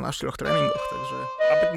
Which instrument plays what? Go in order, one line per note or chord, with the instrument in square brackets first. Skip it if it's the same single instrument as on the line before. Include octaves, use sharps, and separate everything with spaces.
[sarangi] D5
C5
[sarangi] B4 [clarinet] D#5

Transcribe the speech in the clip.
na štyroch tréningoch, takže A predtým